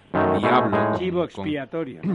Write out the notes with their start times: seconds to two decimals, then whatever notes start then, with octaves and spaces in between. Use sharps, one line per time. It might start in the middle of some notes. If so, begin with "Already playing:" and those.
0.14 F#2 D#3 A3 D#4
0.43 B2 A3 D#4 G#4
0.72 A2 G#3 D#4 G#4